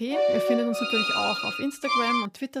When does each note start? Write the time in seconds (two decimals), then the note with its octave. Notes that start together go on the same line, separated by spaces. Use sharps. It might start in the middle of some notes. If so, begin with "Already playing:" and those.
0.12 F#4 D5
0.77 D#6 F6
1.85 C6 D6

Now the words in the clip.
Ihr findet uns natürlich auch auf Instagram und Twitter.